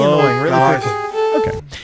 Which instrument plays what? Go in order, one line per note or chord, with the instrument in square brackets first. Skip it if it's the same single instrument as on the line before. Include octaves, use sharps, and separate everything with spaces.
[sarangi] G#4
G4
G#4
A4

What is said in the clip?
Oh, annoying really gosh. quickly. Okay.